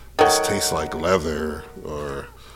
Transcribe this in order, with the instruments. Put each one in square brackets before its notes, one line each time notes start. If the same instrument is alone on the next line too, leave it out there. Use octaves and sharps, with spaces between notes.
[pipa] D#3 F#3 [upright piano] A4 A#4 F#5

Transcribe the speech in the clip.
this tastes like leather," or